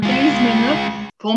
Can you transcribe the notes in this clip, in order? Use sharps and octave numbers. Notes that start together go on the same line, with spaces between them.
G#3 F4